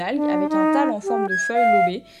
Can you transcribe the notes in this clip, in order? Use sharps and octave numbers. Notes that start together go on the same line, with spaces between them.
D4
D#4
G4
G#6
F5